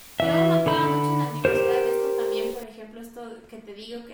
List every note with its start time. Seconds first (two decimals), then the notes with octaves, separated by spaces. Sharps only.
0.20 E3 E5
0.66 D3 A4 B5
1.45 G4 A#4 C5